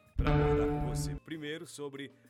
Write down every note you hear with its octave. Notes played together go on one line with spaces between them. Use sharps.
C#3
D3
C#3